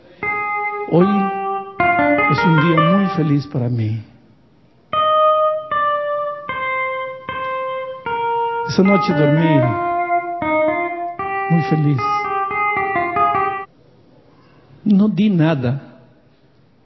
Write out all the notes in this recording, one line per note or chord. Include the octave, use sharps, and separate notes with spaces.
G#4
G4
F4
D4
G#4
A#4
C5
D5
G4
D#5
D5
C5
C5
A#4
G#4
D4
D#4
F4
D#4
F4
G4
G#4
G4
G#4
G4
F4
G#4
G4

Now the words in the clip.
Hoy es un día muy feliz para mí. Esa noche dormí muy feliz. No di nada